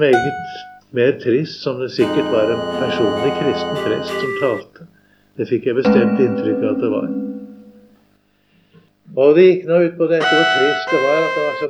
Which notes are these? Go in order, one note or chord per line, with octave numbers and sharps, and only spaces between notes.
F#5
F2 G#3 D#4 F#6
B3
F#5
G4
G4
G#3 A3 C4 C#4 B4
E5 F#5
C5